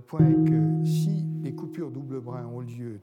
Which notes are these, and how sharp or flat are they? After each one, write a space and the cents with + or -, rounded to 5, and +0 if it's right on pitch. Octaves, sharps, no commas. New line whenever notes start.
D#3 +30 F4 +35